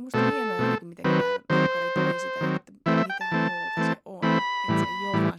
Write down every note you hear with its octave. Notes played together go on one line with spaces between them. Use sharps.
B2 A3 C4 A4
B2 A3 C4
D#3 F#3 C4 B4
D#3 F#3 C4 C5
D#3 F#3 C4
D#3 F#3 C4
E3 A3 C4 E5
E5
G5
A5
E3 A3 C4
E3 A3 C4
E3 A3 C4 B5
A2 E3 G3
A2 E3 G3